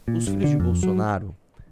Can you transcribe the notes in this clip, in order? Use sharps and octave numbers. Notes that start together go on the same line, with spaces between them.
A#2
G2
D3
F2
F#3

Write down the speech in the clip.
Os filhos de Bolsonaro